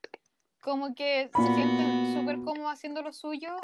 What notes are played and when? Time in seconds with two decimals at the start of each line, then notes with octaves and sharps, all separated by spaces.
1.35 A#2 B3 F#4 B5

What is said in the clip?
como que se sienten súper cómodos haciendo lo suyo.